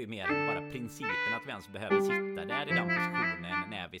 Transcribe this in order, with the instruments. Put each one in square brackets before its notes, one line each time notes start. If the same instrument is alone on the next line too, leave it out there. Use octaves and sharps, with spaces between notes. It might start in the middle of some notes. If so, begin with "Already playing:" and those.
[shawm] G4
[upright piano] D3 D4 [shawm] A4
[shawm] A4
B4
[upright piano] G3 G4 [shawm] D4
[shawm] F4
D4
[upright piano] F3 F4 [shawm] E4
[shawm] E4
D4
D4
E4
D4